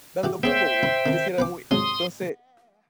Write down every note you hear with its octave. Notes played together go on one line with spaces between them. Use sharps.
E3 F#4 G4
B3 G#4 C5 C#5 E5 G5
E4
F2 D#3
B4 G5 D6
F2 G#2 F#3 C6 D#6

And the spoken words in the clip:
dando jugo, weón. Que hiciera muy. Entonces,